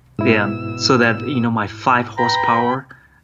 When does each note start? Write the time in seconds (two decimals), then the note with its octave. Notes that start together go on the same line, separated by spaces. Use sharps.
0.19 G#2 B2 E4 E6
2.18 B4 G5 A#5 B5